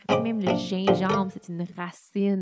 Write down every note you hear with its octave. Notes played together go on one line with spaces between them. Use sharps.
G#2 C#3 C4 D#4 B5 D6
C3 A#3 D4
A#2 D3 F3 G4
A4 A#4 F5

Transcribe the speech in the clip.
Tu sais, même le gingembre, c'est une racine.